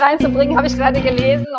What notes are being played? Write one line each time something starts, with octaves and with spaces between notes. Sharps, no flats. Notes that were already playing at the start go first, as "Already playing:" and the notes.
B1 B3 C4
D#1 B1 C4
A#2